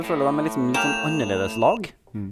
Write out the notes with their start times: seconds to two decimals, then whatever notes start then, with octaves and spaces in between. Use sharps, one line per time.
0.03 A2
0.74 A#3 C#4 G4 E7 F7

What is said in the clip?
Jeg føler de er liksom, litt sånn annerledes lag.